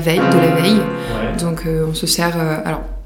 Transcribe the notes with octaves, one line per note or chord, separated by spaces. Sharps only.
C#3 F3 B3 C4